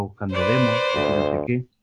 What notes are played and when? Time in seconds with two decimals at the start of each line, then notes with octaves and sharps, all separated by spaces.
0.34 B4 C5 D5
0.95 D2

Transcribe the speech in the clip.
buscando demos, que si no sé qué,